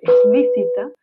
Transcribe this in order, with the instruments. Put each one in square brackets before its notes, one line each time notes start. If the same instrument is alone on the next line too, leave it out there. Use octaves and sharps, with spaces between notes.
[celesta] B4